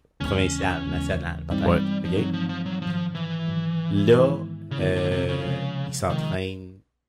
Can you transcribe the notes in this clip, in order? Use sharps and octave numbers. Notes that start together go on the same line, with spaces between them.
D#2 C#3 E3 G#3 B3 C#4
D#2 C#3 E3 G#3 B3
G2 E3 G3 G#3 C4 D#4
F3
G2 E3 F#3 G#3 C4 D#4
F3
F3
F#3
G#2 D#3 F3 F#3
E3
G#2 D#3 F#3
G#2 D#3 G#3 B3 E4
C#3
G#2 D3 D#3 G#3 B3 E4
D3
C3
C#3
C3 F3 G#3
C3 D#3 F3 G#3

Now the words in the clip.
Provincial, national, peut-être. Ouais. OK? Là, euh, il s'entraîne